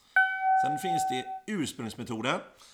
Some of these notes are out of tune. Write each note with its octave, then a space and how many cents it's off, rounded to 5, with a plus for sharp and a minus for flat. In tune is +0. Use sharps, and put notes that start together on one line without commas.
F#5 +45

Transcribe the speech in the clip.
Sen finns det ursprungsmetoden.